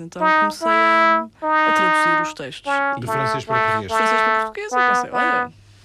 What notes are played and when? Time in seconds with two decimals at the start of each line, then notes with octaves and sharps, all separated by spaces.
0.21 D#4
0.62 E4
1.43 D#4
2.66 C#4
3.07 A3
3.49 A3
3.90 A3
4.72 B3
5.13 B3